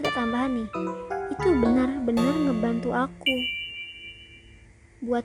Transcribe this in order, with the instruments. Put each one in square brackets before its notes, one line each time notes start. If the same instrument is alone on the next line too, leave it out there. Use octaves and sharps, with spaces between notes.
[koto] D5
[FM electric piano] F#3 E4 B4 D#6 E6
B4 C5
G4 F5 F#5 G#5
D2 G#4 B5 F6 A6 C#7
C4 D#4 F4 C#5 F#5
[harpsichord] F2 F3 C#5 D#5 A5
[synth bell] D7 F7 F#7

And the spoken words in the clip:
ada tambahan nih itu benar-benar ngebantu aku buat